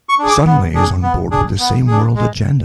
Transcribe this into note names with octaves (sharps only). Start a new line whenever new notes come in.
C#6
D4 G#4
D6
B3
D4 G#4
B3
D4 G#4
B3
D4 G#4
G#3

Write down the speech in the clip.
suddenly is on board with the same world agenda: